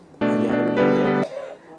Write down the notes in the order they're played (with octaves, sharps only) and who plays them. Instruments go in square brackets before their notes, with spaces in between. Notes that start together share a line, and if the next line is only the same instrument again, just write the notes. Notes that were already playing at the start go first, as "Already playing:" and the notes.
[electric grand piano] B2 A3 D4 D5
B2 A3 D4
D3 G3 B3 B4
D3 G3 B3